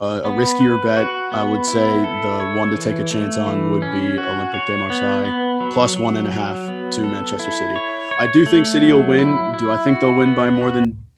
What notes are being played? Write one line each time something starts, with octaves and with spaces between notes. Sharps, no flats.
B3
B4
F#4
B3
E4
A4
C#5
E3
A3
E3
C#4
F#4
C#5
B3
B3
F#3
F#3
F#3
B3
A4
E4
C#5
C#5
A3
F#3
E4
E4
F#4
B3
F#4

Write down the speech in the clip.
uh, a riskier bet, I would say the one to take a chance on would be Olympique de Marseille plus one and a half to Manchester City. I do think City will win. Do I think they'll win by more than